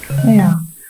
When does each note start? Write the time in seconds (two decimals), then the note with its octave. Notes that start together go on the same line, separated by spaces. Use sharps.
0.10 C#3
0.18 D#3
0.39 G3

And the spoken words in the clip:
Ja.